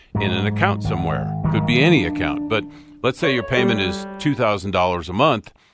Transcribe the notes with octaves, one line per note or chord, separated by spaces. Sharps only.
G#2 F#3
G#1
D#3 F3 F#3 G#3
D4
C#5
G3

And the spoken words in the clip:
in an account somewhere. Could be any account, but let's say your payment is two thousand dollars a month.